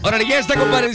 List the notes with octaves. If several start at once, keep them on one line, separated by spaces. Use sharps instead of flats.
F#4 A5 E6
D3 G#3 G#4 A4 C5